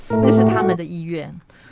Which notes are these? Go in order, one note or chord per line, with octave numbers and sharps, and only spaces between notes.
A2 A3 A#4
G4
F#4
F#4